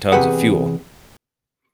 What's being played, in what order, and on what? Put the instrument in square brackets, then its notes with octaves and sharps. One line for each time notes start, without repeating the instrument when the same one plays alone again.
[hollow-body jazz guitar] E2 C3 G4 G#4 B4 F#5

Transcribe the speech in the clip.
tons of fuel.